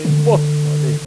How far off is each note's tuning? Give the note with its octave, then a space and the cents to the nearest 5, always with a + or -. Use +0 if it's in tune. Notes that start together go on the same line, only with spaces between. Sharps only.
D3 +20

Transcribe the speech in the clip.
він посланий.